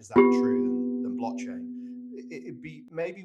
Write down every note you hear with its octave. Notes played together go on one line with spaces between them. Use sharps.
B3 C4 F4 G4